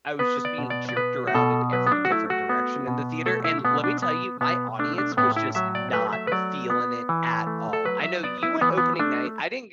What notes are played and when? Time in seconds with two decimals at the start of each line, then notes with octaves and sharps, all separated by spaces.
0.19 B3 B4
0.45 D5
0.58 B2
0.70 D5
0.89 D5
0.96 B3 B4
1.27 F#4
1.35 B2 A4
1.72 F#3 B4
1.87 B3
1.92 D4
2.05 F#4
2.11 A3 E4
2.30 F#4
2.49 B3
2.87 B2
3.26 A3 A4
3.44 E4
3.64 B2 B3
3.84 D4
4.02 B3
4.41 B2 B3
4.79 A3 D4
4.98 D4
5.17 A2 B3
5.36 E4
5.55 F#3 E5
5.75 D5
5.93 A3 B4
6.13 E5
6.27 B4
6.32 F#3 D5
6.70 B3
7.09 E3
7.47 A3
7.73 A4
7.85 F#3 B4
8.04 E5
8.23 B3 D5
8.43 E4
8.61 E3 B3
8.78 B3
8.99 A3 D4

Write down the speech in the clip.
I was just being jerked around in every different direction in the theater. And let me tell you, my audience was just not feeling it at all. I know you went opening night. I didn't